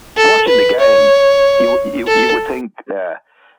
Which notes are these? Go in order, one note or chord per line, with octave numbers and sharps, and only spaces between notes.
A4
B4
C#5
A4